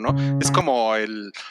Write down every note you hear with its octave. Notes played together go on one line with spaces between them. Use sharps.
C#3
C#3